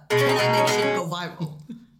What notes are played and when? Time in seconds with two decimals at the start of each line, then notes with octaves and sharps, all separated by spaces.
0.10 B2 G#3 B3
0.20 C#4
0.29 D#4
0.39 B2 G#3
0.58 C#4
0.67 B2 G#3 B3
0.82 C#4